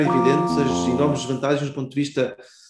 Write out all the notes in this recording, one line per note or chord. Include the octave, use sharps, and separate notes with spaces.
F3 F5 A#5 D6
E2
F2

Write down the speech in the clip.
evidentes as enormes desvantagens do ponto de vista